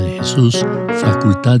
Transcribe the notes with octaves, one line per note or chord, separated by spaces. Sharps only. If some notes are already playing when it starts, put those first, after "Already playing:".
Already playing: F#3
B2
F#3
B2 G#3
F#3
A#3
B2 C#4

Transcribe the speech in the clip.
de Jesús, Facultad